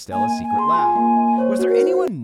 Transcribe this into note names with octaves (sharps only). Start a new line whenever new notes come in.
A#3 G#5
A#3 G#5
G#5
G#4 C6
F4 G#5
A#3
A#3
C5 C#5
F#4
A#4
D#4
C5